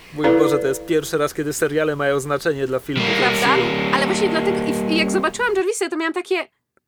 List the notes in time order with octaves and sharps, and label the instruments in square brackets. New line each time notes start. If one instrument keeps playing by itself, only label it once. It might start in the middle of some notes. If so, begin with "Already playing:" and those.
[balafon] E4 A4 B4 D5 F5 A#5
[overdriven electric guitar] G3 A#3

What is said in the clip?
Mój Boże, to jest pierwszy raz, kiedy seriale mają znaczenie dla filmów Prawda? MCU. Ale właśnie dlatego, i, i jak zobaczyłam Jarvisa, to miałam takie,